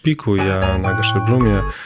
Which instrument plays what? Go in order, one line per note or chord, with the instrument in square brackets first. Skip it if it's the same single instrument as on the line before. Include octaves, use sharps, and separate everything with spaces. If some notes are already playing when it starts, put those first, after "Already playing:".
[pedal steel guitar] D3 F#3 G#5
[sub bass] D2 [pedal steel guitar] C#5 G#5 A#5
[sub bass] A2 [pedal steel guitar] G5 C#6 F#6
[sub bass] G1 [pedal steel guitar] G#4 A4 C#6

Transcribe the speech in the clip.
Peaku, ja na Gasherbrumie,